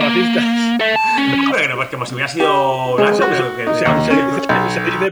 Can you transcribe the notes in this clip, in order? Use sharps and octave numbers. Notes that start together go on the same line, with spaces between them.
A#3
A4 E5
A5
C#4
G4
G#3
F#4
D#4
D#2
C#4
B1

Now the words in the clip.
racistas. No, pero pues como si hubiera sido blanco, pero que, se, que- dice, se dice